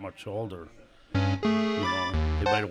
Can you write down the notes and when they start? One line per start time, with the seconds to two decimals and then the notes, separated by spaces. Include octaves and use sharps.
1.15 G2 C#4
1.43 A3 G#4
1.83 B5 D6 A6
2.14 D#2
2.46 C5 F#5 A5